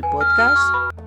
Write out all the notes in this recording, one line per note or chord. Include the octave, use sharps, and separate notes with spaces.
B4 G#5
F6
F#4 F6
C#6
B4 B5